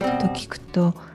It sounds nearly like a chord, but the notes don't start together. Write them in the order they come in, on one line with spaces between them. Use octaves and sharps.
G3 C4 B2